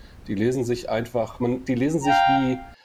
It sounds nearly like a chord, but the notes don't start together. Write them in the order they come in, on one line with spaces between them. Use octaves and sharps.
A#5 G5 F5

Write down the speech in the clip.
Die lesen sich einfach, man, die lesen sich wie